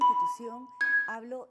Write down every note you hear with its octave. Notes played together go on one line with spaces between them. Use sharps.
B5
G#6